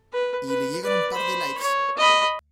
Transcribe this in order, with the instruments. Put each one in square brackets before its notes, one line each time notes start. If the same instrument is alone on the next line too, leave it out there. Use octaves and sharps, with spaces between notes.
[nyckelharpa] B4
B4
B4 D5
C5 B5
C#5
D#5 B5